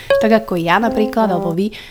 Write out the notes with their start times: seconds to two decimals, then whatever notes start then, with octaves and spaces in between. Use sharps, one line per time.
0.10 C#5
0.82 C4
1.18 G3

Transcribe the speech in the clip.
Tak ako ja napríklad, alebo vy